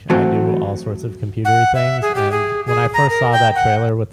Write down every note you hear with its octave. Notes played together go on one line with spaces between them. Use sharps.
E3 F#3 A3 C4 F#4 C5
F#5
E5
G#4
G4
G#4
G#4
A#5
A#4
G5
F#5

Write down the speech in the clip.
I do all sorts of computery things, and when I first saw that trailer with